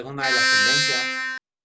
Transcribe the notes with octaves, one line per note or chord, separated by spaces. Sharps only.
C4